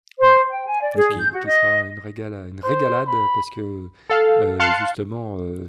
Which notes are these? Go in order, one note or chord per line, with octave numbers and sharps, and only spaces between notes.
C5
G5
G#5
D5
G#4
G6
F#4
D#5
C5
B5
A4 F5
F5 A5 C6 F#6 C#7